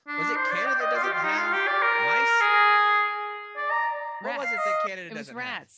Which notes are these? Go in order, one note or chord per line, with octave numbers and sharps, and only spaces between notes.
D4
C5
D5
G5
D#5
F4
G4
F4
D#4
F4
G4
D5
A#4
G#4
D5
A#5
F5
D#5